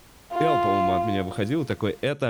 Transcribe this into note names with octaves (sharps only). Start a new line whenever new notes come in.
F4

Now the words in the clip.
Эл, по-моему, от меня выходил такой, это